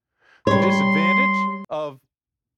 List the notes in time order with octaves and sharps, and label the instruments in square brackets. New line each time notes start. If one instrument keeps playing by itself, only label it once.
[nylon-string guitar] G3 C#5 [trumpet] C6